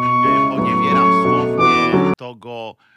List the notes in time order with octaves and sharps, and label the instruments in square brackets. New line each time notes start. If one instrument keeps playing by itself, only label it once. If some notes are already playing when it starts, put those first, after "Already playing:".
Already playing: [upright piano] B2 [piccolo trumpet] C#6
[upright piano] C#3 G#3 C#4 E4
[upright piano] A2 F#3 B3 [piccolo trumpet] C#6
[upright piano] F#3 A3 C#4
B2 A3 D4 F#4
[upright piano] E3 B3 F#4 [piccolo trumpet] D6
[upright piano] D3 F#3 C#4 F#4